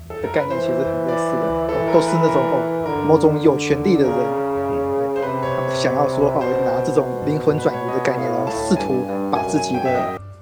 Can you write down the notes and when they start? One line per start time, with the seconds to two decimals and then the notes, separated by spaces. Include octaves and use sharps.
0.10 A4
0.24 A#4
0.37 B4
0.50 E3 C5
1.08 D5
1.68 E3 A4
1.88 A#4
2.07 B4
2.27 A#4
2.86 D3 A#4
4.04 C#3 A#4
5.16 C5
5.23 C3 B4
5.43 C#5
6.41 B2 C5
7.58 B4
7.73 C#5
7.88 D#5
8.18 A2 F5
8.47 A2 A5
8.76 G2 G#5
9.06 G2
9.35 F#2 G#5
9.56 G#5
9.74 G5
9.85 E5
9.95 D#5